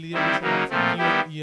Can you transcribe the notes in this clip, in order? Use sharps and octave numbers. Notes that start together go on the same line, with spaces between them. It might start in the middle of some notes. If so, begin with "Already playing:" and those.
D#3 G3 C4 E4
C#3 F#3 A#3 D#4
A#2 F3 A3 C4
D#3 G3 B3 E4 G4